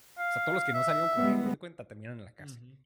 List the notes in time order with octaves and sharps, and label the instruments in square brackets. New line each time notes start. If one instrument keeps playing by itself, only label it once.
[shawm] F5
E5
[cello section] G3 G#3 B3